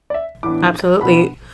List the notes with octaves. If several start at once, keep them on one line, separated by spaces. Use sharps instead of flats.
D5
E5
A2 E3 B3 D4 D6
B2 B3 D4 B5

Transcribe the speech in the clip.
Absolutely.